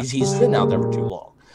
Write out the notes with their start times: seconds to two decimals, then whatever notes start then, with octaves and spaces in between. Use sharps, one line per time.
0.20 C#3 G3
0.40 G#3
0.58 A#3
0.72 G#2
0.76 A#2 A#3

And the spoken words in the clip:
he's, he's sitting out there for too long,